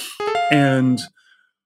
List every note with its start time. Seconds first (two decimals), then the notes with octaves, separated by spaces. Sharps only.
0.20 G#4
0.27 A4
0.35 F5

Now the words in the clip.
and